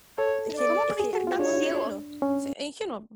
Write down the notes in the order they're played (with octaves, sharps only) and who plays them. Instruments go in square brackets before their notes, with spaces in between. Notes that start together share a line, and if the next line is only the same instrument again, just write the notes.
[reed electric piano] A4 [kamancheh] C#5
[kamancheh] D5
[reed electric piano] G#4
F#4
F4
[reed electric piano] D4 [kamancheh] C#5
[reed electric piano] C#4